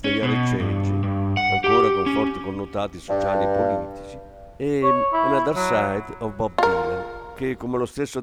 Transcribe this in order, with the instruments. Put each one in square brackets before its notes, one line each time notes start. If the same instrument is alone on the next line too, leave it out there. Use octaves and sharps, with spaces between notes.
[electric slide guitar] C#4
B2
G2
G2
F#5
G4
C#4
[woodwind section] G2
[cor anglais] C#5
E4
F#3
[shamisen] F4 A#4